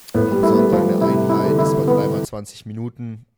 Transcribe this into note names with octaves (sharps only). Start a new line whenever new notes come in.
A2 B3
G3
A3 E4
B3
A3
F3 G3
C3 E4
E4
E3
D3
E4
B3